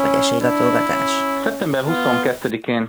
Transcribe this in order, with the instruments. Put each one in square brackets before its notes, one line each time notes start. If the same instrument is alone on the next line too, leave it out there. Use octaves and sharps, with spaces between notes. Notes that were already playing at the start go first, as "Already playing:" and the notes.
Already playing: [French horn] C#4 [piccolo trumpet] E4
[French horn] D4 [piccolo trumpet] E4
[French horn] C#4
[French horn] B3 [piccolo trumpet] F4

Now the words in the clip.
vagy esélylatolgatás? Szeptember 22-én